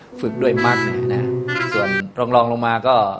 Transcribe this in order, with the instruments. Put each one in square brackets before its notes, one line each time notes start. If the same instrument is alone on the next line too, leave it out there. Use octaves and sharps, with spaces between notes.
[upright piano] B3
A3
B2
B2
[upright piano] C3 [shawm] E4
[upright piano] A2
B2
B2
B2
C3
B2
[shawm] D4
F4
E4
F4
G4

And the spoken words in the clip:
ฝึกด้วยมรรคเนี่ยนะส่วนรองรองลงมาก็